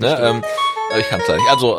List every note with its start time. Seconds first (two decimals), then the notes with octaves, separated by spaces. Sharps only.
0.24 G#4
0.43 D#5
0.58 C#6
0.76 A4
0.90 C#5
1.19 A#4
1.39 B5